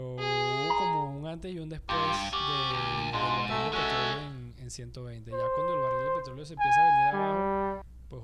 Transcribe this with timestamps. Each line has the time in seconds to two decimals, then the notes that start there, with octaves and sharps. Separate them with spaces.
0.19 G#4
0.70 A#5
1.89 G2 F4 G4 G5
2.33 C#4 F#4 G4
2.73 D2
3.13 G#2 G#3 D4 F4
3.50 A3 E5 E6
3.73 G#3 C#4 F#4 A4 E5
5.33 C5
6.60 G#5
7.13 G3